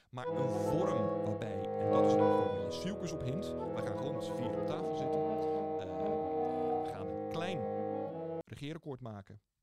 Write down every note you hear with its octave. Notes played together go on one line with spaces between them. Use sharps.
G#2 E3 B4
B4
F#4
A4
C#5
G#2 D#3
C#5
B4
E2 B2
G#2 E3 A4
C#5
B4
C#5
B4
A4
G#4
F#2 D#3 F#4
A3
G#3
G#3
A3
G#3
F#2 D#3 F#3
G#3
A3
C#4
B3
G#2 D#3
G#3
G#3
A3
C#4
F#2 E3